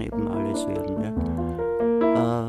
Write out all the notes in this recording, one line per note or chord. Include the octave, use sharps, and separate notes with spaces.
A#3
E4
D4
A4
A3
E2
F4
A#4
A#3
E4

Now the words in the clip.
eben alles werden. Ja.